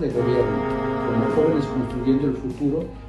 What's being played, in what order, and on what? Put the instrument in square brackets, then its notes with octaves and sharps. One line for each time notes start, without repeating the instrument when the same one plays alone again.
[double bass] C3 A#3 [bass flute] G#4